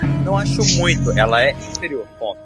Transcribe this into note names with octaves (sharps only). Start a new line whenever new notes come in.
F1 C#3 C#4 D4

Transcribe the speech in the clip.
Não acho muito, ela é inferior, ponto.